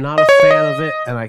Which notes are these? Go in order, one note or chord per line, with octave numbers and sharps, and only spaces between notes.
D#5
C#5
C#5
D#5